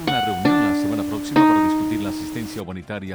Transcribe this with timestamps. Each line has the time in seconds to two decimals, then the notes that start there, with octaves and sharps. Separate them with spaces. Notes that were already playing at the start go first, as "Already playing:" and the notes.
0.07 F#5
0.45 D4
1.36 D#4